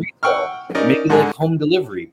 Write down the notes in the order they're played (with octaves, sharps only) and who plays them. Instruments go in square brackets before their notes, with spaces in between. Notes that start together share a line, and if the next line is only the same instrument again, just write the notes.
[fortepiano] F#5 G5 C#6 E6 F6
C#4 D#4 A#4 D5
G#2 D3 G#3 A4 G#5